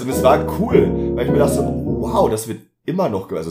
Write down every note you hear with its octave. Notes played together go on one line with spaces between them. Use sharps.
D#2 D#3 G#3 B4
C#2 C#3 F3 A#3
D#2 C#3 F3 G#3 B3 B4
C#5
D#5
F5
C#2 B2 A#3